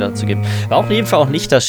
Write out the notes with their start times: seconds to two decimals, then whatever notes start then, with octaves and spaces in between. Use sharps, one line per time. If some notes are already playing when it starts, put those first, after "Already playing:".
Already playing: A#3
0.10 G#2
0.68 A#2
1.27 G#3